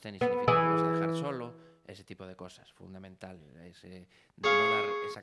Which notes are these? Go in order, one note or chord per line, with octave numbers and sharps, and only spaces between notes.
B3
E3 G#4
G#4 C#5 F5 C#6